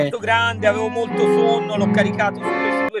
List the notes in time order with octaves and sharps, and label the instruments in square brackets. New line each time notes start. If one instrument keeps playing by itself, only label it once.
[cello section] G2
B3
E3 F#3 B3 C4 G#4
G#2 B2 F#3 G#3
C#4 F4 F#4 A4 C5 D5